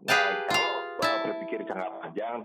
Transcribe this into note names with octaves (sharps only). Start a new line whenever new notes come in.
G4 G#4 B4 F5 G5 A5
F4 F5
E4 A5